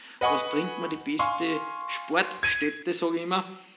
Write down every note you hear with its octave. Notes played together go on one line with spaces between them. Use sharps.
B4 D#5 F#5 G#5 B5 C#6
F5 G#5 C6 C#6
G#6 D#7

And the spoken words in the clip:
Was bringt mir die beste Sportstätte, sage ich immer,